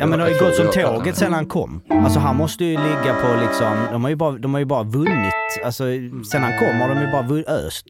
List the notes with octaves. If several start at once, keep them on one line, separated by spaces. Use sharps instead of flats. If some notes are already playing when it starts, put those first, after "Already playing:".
C5
F#3 E4
F#2 A3 D#4 E5 G5
G3 C#4 E4 D#5
A4 E5
A2 F#5 A5
F5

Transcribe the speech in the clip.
ja men det har ju gått som tåget sen han kom. Alltså han måste ju ligga på liksom, de har ju bara, de har ju bara vunnit. Alltså sen han kom har de ju bara öst.